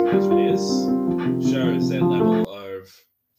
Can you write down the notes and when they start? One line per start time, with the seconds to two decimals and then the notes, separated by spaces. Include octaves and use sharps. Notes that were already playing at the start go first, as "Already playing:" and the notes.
Already playing: F4 A#4
0.12 G3
0.31 F4
0.50 G3
0.69 C4
0.88 C4
1.07 F3
1.25 C3
1.45 C3
1.63 F3
1.82 C3
2.01 F3
2.20 A3